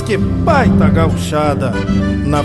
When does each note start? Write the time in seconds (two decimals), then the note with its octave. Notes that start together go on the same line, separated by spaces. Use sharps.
0.12 F2 G3